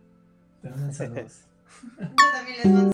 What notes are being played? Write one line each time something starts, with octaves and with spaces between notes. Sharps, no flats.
C#6 A6
G3 F#4